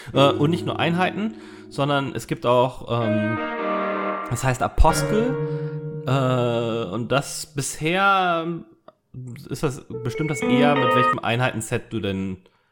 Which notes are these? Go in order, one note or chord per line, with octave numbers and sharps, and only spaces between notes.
G#2 G#3 A3 D#4 E4 F#4
D#4
A#3
G3 D#4
D3 D#3 A#4 C#5
A4
C#7
B3 A4
C5 D#5 A#5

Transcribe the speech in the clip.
Äh, und nicht nur Einheiten, sondern es gibt auch, ähm, das heißt Apostel, äh, und das bisher ist das, bestimmt das eher, mit welchem Einheitenset du denn